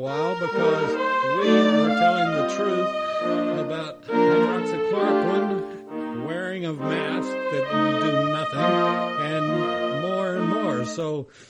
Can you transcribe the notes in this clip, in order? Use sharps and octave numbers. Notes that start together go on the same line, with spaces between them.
A#4
G3 A#3 D#4
C5
D3 A3 D#4 D5
F5
G3 C4 F4 D#5
F3 A#3 D4
F3 A#3 D4 A#4
A4
A3 D4 F4 G4
D#3 A#3 D#4
G3 C4 D#4 A4
C5
A3 D#4 D#5
F3 A#3 F4 D#5
D#5
F3 A#3 F4
A3 D#4 D#5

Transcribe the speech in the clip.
while because we were telling the truth about hydroxychloroquine, wearing of masks that do nothing, and more and more. So